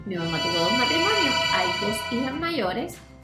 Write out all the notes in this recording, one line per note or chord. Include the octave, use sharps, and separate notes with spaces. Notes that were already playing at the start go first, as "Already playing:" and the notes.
E5 B5 F#6 D7